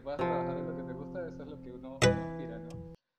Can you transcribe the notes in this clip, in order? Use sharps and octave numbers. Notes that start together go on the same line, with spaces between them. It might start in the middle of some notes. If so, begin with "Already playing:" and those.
C3 F3
E3 B4 D#5